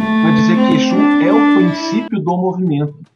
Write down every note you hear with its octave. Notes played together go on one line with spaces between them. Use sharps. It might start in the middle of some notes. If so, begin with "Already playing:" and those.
Already playing: A3
C4
D4
D4
E4